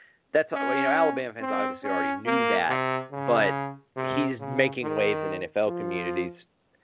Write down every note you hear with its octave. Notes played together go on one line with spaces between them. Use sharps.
C#4
C4
C#4
A#3
C3
C#3
C3
C#3
D#3
F3